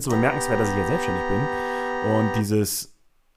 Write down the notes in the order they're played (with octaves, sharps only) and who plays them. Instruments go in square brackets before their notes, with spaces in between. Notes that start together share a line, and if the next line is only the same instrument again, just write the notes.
[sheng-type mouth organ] B3 G4 A#5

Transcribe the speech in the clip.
es so bemerkenswert, dass ich ja selbstständig bin und dieses